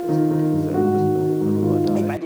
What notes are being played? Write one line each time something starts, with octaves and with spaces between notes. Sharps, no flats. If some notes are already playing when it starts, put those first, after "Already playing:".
Already playing: F4
D#3
D#3
G2
G#2 F#4
D#3
D#3
G#2
D#3 F4
G#2